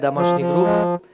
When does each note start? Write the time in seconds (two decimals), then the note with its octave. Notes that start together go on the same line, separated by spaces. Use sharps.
0.17 F3
0.40 F3
0.64 G#3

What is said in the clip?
домашних групп,